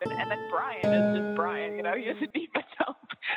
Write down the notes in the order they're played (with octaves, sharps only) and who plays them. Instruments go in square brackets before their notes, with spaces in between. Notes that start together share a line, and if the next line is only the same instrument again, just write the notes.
[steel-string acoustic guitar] A4
G#3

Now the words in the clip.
And and then Brian is just Brian you know he doesn't need much help.